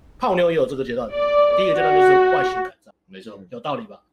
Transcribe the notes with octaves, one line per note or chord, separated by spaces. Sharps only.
D5
F#4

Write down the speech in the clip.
泡妞也有这个阶段，第一个阶段就是外形改造，没错，有道理吧？